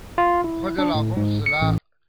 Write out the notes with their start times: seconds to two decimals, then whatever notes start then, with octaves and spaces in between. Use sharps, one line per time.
0.18 F4
0.44 E4
0.78 D4
0.94 A2
1.17 G#2
1.46 C#7
1.61 A1